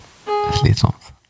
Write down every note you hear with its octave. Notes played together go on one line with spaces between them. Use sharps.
G#4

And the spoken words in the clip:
Slitsomt.